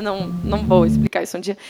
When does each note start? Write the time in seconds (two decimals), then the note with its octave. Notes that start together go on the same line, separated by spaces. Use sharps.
0.20 F3
0.43 D2
0.67 D2